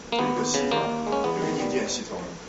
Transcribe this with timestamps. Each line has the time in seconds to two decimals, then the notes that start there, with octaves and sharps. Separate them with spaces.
0.12 A#3
0.19 D#2 B3
0.37 D#2
0.54 C#3
0.71 D#2 A#3
0.89 D#2
1.07 G#3
1.12 C#4
1.24 E2 B3
1.42 D#3
1.59 G3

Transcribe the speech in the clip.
有一个系统，有一个硬件系统